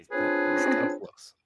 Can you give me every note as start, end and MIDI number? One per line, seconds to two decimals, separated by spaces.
0.12 0.95 60
0.12 0.95 62
0.12 0.95 65
0.12 0.95 68
0.12 0.95 71
0.12 0.95 73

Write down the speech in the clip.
Está en Star Plus.